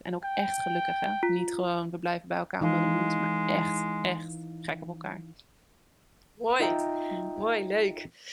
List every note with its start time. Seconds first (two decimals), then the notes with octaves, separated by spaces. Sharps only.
0.24 G5
1.23 F4
2.61 E3 G#3 D#4 F5
6.60 D#4 F4 D#5 E5 G5 A#5